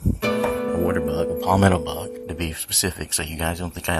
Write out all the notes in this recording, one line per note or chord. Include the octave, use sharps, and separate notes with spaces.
A3 B3 D5